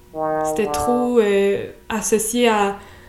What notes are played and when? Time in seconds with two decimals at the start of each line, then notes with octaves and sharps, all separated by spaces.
0.15 D#3
0.61 D3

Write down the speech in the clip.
c'était trop euh, associé à,